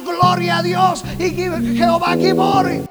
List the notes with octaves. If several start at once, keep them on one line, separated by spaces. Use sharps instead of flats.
C3 F3 G#3
C2
A#3
E2
A1 F2 C#3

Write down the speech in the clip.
gloria a Dios y Jehová Gibor.